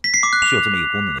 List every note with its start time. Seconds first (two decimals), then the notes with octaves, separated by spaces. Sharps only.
0.04 B6
0.14 C7
0.23 D6
0.33 F#6
0.42 F7